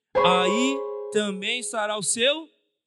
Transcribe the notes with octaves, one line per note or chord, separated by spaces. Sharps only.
G#4 C5 C#5 G#5 B5 C#6